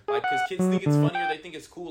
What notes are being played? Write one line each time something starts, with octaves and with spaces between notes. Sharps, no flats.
G#4
F#5
F#3
D3
G5